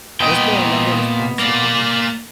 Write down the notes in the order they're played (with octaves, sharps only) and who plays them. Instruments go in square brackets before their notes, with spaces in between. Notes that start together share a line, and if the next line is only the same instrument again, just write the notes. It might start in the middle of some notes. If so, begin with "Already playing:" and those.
[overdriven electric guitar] A#2 G5 [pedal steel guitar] B3 D#5
[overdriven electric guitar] A#3 D5